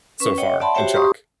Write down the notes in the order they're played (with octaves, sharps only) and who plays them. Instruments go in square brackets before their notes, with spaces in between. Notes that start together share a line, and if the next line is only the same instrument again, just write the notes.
[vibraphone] C#4 B4 C#6
C#5 D#5 F#5 G5
D5 E5 F#5 A5 B5 C6
F#4 G4 C5 C#5 E5 G5
G4 A#5 C6 C#6 D#6